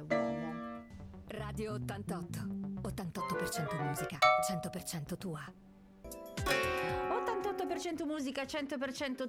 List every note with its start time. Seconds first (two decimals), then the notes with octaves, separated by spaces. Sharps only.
0.10 A#3 E4 D5 B6
1.38 C#2
1.70 B2
1.92 G1
2.07 F3
2.29 A1
2.43 G3
2.77 C2
3.17 C3 F#3 C6
3.33 D3 A3 F4 G4 B4
3.54 D#3 E3 A3 G#4 F5
3.66 D#4 G4 G#4 D#5 B5 D6
3.79 F#2 G#3 D4 G4 F#5
3.97 F#4 A#4 C5 D5 F5
4.22 D#5 F#5 D6 E6 C#7
6.46 C4 C#4 F#4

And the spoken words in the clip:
uomo. Radio 88. 88% musica, 100% tua. 88% musica, 100%